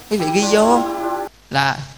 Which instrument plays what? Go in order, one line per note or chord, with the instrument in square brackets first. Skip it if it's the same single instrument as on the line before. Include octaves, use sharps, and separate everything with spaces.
[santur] E4 G4
D4 F4
F4
E4 G4
E4 G4
D4 F4